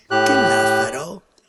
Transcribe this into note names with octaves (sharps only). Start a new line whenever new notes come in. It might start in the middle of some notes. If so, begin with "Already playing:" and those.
A2 G4 F#6